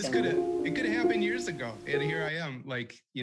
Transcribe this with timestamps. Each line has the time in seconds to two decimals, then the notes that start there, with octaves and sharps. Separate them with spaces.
0.13 F4
0.26 G#4
0.37 F4
0.59 D4
0.81 E4
1.03 F4
1.93 G#4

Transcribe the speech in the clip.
This could have it could have happened years ago, and here I am, like you